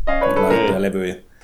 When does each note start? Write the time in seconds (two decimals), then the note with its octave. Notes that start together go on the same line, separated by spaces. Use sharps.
0.07 C#4 D#5 F5
0.21 B4 C#5
0.28 G2
0.36 A4 B4
0.50 F#2 A#4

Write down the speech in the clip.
laitettuja levyjä.